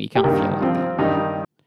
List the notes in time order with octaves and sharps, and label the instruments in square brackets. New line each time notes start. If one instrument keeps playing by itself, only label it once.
[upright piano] G4
[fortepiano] G2 D#3 A#3 [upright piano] A#4
[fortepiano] F3 C4 F4
G2 D#3 G3 D#4